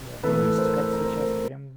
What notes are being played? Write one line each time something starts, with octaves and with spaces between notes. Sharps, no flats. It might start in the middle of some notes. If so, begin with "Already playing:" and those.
A2 E3 A4 B4
A#4 C5
A#4 C5